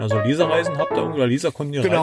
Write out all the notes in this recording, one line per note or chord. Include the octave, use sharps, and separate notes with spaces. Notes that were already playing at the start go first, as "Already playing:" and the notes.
C#5
D#5
A2 E3 C#5
C5
C#5
C#5
A2 E3 A4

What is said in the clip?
Also Leserreisen habt ihr oder Leser konnten ihr genau.